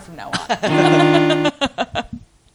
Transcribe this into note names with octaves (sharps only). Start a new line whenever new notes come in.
D#3 D4 F4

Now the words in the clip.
from now on.